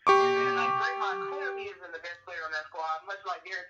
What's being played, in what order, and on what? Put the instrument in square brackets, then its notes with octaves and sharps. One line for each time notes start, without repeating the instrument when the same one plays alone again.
[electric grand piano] G4 C#6 D6